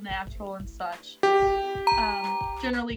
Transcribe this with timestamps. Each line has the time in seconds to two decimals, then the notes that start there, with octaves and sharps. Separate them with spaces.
1.23 G4
1.87 A#5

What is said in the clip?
natural and such. Um, generally,